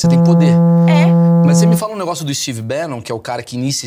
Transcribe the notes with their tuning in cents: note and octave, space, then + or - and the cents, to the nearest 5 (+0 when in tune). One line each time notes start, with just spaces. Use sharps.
E3 +45